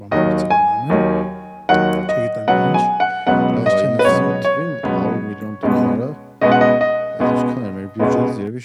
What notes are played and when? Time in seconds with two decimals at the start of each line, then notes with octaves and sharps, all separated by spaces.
0.11 D#2 D#3 F#3 D#5
0.50 G#5
0.90 D#2 D#3 F#3
1.69 D#2 D#3 F#3 F#5
2.09 D#5
2.48 C#2 B2 F#3 B3 F#5
2.74 G#5
3.00 F#5
3.27 C#2 B2 F#3 B3 F#5
3.66 D#5
3.99 B4
4.05 C#2 B2 F#3 B3 C#5
4.45 C#5
4.83 C#2 B2 F#3 B3
5.63 C#2 B2 G#3 B3
6.41 C#2 B2 G#3 B3 D#5
6.52 F#5
6.61 D#5
6.81 D#5
7.20 C#2 B2 G#3 B3
7.99 C#2 B2 G#3 B3